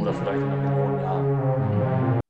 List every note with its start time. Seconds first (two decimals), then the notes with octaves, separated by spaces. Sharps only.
0.08 C#3
1.38 C3
1.59 G#2
1.81 C3
2.02 A#2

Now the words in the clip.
Oder vielleicht in einer Million Jahren. Mhm.